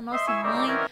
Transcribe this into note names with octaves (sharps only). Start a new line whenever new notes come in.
D#5 E5 C6
E4 G#5 C#6 E6
C#3 G#3 D#4 G4 A#4 D5
B2 E3 C4 C#4 A#4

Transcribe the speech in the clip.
nossa mãe,